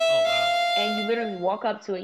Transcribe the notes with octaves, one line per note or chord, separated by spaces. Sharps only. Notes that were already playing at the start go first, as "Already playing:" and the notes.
Already playing: E5
F5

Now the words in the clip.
Oh wow. And you literally walk up to it.